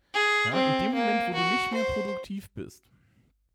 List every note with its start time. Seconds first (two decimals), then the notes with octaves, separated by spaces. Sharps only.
0.14 G#4
0.54 C4
0.94 A#3
1.34 F#4
1.74 C5